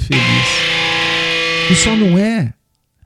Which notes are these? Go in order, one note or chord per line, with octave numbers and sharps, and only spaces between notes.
E3 C5